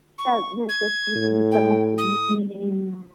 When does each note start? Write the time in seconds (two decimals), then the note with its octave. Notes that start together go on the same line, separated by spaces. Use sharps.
0.18 C#6
0.69 G#6
1.16 A2
1.51 G5
1.98 D#6